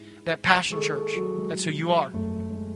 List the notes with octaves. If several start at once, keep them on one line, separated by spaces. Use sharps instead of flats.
D#3 G#3 G#4 A4 C#6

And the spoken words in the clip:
That Passion Church, that's who you are.